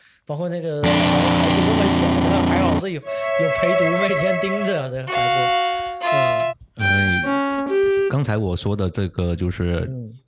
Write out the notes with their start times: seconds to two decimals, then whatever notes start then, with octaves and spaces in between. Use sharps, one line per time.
0.84 F2 D4
3.06 C#5 E5
5.08 F#4 F5
6.01 F4 E5
6.82 G5
7.25 C#4
7.69 G4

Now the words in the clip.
包括那个老白还是那么小的，还好是有有陪读，每天盯着的还是，嗯嗯，刚才我说的这个就是嗯